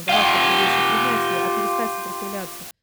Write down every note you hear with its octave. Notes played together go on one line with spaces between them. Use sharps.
F4 G4